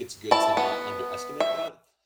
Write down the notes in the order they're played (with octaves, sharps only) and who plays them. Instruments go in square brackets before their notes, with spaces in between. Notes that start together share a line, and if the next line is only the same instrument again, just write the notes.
[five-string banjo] E4 A5
B3
E5